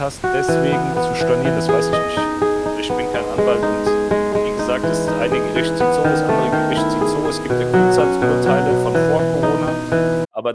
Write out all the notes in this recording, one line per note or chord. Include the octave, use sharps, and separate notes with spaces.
F#4
E3
B3
B3
E3
E3
G#4
D#5
D#4
G#4
D#4
B3
G#3
G#3
D#4
G#4
G#3
G#3
D#4
E3
D#4
G#4
E3
B3
D#3
A3
D#3
E4
G#4
G#4
B2
F#3
C#4
B2
F#3
B2
E3
E3
D#4
D#4
E3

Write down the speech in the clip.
hast, deswegen zu stornieren, das weiß ich nicht. Also ich bin kein Anwalt und wie gesagt, das eine Gericht sieht so, das andere Gericht sieht so. Es gibt ja Grundsatzurteile von vor Corona. Aber